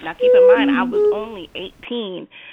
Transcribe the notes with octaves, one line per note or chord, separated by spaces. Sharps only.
B4
C#4
B3
G#4